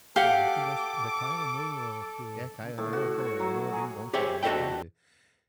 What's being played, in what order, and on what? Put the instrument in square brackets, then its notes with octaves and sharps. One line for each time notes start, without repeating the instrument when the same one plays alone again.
[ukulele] G4 F#5 [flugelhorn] A4 [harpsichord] F5 [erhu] D6
[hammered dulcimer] A2
F#4
C#5
F#3
G#4
[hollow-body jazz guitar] G4 G#4 C5 C#5 E5 G5
D4 F#4 A4 D#5 E5 G5